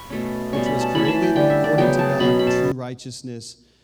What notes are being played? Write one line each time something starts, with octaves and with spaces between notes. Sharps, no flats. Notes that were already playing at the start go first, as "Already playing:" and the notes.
Already playing: B5 C#6
B2 A3 C#4
B2 G3 C#4 C#6
B5
A5
E3 A3 C#4 B5
A5 B5
G5
D3 G3 C#4 G5
E5
D5
C#3 F#3 B3 G5
A5
B2 F#3 C#4 B5
B5
A5